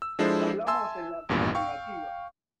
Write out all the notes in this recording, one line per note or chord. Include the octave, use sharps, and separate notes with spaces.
E6
F3 G#3 D4 E4 A4 C5
E5 G#5 A5 C6 E6
G#1 E2 G2 A#2
F5 G5 C#6